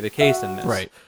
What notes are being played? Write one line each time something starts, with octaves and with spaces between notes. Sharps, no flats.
F#4 E5